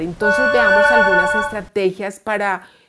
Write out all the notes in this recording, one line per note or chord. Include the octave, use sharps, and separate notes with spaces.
D5 A5 C#6 F#6